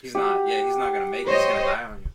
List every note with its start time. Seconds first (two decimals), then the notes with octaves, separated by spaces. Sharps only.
0.15 G4 F#5
1.26 C5 C#5 D#5